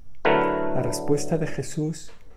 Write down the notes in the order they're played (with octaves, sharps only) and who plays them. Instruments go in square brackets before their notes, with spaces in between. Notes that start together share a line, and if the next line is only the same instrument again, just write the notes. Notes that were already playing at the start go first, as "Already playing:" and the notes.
[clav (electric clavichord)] D3 F#3 A3 E4 A#4 B4